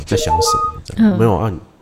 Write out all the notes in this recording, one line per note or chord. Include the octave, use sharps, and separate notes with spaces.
A#4
D#5
A5
A#4
D#6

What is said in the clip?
在想什么？”这样、嗯没有啊，你